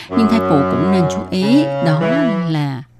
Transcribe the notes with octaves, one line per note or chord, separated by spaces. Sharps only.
F#2
C#3
E3